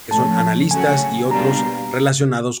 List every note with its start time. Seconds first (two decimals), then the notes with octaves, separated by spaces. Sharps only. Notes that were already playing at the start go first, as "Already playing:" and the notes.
0.11 A2 F3 A3 C#4 A5
0.70 C#3 F#3 A3 C#4 F#4 G#5
1.31 B2 G3 A#3 D4 F4 A#5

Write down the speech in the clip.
que son analistas y otros relacionados